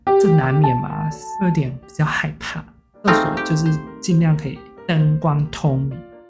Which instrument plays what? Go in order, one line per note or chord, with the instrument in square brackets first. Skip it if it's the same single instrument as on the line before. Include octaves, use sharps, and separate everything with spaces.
[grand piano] G4
A5
[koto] G3 A3 C4 D#4 F4 G#4
G4
C5